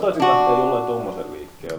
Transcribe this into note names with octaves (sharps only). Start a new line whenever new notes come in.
D4 F#4